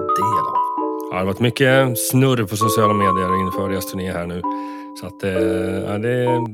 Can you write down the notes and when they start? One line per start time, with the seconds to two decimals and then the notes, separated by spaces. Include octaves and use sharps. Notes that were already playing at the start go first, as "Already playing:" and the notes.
Already playing: D#4 F#4 A4 D5 E6
0.09 D#6
0.22 B5
0.32 C6
0.55 B5
0.77 D#4 F#4 A4 D5 B5
1.69 E4 A4 C5
2.61 E4 A4 C5 C#6
2.83 C#6
3.01 C6
3.07 C#6
3.29 C6
3.53 D4 G4 C5
4.43 D4 G4 C5 B5
5.35 E4 A4 D5
6.27 E4 A4 D5 A#5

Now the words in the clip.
del av. Ja, det har varit mycket snurr på sociala medier inför deras turné här nu. Så att eh, ja, det,